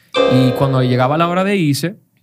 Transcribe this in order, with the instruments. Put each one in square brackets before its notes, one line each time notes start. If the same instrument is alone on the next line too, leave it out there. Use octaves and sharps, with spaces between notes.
[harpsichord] C#2 C5 D6